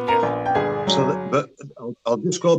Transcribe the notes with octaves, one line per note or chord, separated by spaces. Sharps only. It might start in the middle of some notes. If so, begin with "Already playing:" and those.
Already playing: A#2 B3
A#4 A#5
A#1
G5
G1 G#4 G#5
F#3